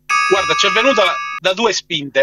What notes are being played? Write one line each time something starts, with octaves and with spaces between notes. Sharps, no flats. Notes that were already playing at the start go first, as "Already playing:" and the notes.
D6 D#6 G#6 C#7 D#7 E7